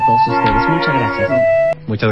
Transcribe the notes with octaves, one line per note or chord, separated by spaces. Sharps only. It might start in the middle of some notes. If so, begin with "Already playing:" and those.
Already playing: A5
C#4 F4 A#4
A#5
C#5
E5